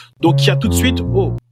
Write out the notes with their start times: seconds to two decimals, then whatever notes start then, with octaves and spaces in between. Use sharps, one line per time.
0.22 C#3
0.67 F2
1.07 A#1